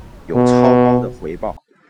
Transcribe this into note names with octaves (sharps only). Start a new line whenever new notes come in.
B2